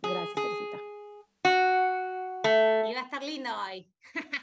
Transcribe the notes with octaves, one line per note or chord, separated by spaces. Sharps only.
G#4
G#4
F#4
A3